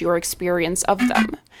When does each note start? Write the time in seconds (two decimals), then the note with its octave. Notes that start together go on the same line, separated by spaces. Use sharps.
0.99 B3
1.15 A3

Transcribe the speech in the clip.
your experience of them.